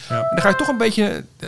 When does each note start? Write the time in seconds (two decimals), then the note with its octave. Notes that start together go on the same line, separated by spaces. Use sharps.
0.11 E5
0.41 C5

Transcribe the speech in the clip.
Ja. En dan ga je toch een beetje,